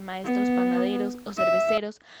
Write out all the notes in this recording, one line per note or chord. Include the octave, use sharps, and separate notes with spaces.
B3
E5